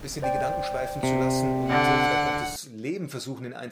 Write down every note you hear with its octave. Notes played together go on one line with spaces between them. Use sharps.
C5 D5 G5
C3
D3 F#5